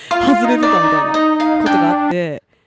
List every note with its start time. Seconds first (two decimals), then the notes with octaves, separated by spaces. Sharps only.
0.11 F4 F5
0.28 F4
0.44 D#4
0.63 D5
1.14 D#5
1.40 F5
1.66 D4 G5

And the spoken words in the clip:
外れてたみたいなことがあって、